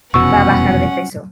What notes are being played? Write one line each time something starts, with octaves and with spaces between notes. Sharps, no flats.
F1 E2 B2 C#4 F#5 C#6 E6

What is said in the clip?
va a bajar de peso.